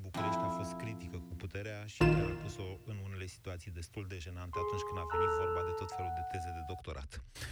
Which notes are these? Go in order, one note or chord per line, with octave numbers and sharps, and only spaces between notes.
F2 E4
A#1 D#3 F4 E7
G#4 C6
A4 A5 A#5 E6 F#6
F#5